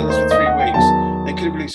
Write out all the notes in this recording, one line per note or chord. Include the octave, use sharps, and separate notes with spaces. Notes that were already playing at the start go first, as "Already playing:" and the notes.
Already playing: D#2 D#3 A3 D#4
C5
D#5
F#5
G5
E2 D#3 F#3 A5